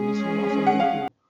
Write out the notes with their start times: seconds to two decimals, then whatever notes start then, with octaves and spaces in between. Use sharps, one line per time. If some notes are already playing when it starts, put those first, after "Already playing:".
Already playing: G#3 C#4 G#4
0.67 F#5
0.80 F5